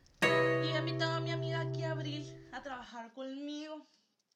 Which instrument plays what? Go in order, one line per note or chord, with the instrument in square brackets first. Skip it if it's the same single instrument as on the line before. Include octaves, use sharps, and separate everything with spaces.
[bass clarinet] C3 [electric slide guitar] E4 B4 [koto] C#5 D#5